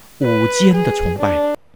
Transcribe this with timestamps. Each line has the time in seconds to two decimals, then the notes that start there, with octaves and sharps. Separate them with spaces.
0.23 B4
0.74 G#4
1.19 D4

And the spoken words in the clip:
午间的崇拜，